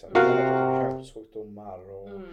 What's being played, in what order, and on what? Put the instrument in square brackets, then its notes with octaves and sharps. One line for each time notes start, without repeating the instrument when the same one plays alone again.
[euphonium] C3 [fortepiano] F#4 A#4 F5